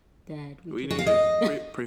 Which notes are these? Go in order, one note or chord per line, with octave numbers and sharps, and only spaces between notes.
F#4
F5
D#5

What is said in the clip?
that we, We can need it. Pray, pray